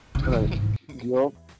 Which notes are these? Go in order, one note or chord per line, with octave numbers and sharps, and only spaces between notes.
C#3
E3
G#2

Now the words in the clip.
Bueno, yo,